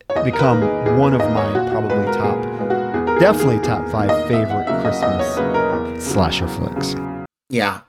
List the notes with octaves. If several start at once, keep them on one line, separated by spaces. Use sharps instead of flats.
C#5
E2 D#5
A#4
B4
D#3 A#3
G#4
E2 G#4
B4
D#3 A#3 D#5
C#5
A#2 F#4
F#4
G#3 B3 B4
A#4
A#2 G#4
G#3 B3
F#4
E2 G#4
A#4
G#4
D#3 A#3
G#4
E2 G#4
D#3 A#3
D#5
E2 E5
F#5
C#3 F#3 A#3 E5
D#5
E2 D#5
C#5
C#3 F#3 A#3 B4
A#4
E2
C#3 F#3
E2
C#3 F#3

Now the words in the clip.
become one of my probably top definitely top five favorite Christmas slasher flicks. Yeah.